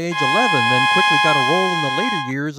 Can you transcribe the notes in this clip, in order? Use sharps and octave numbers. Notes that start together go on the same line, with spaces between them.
G#5 C6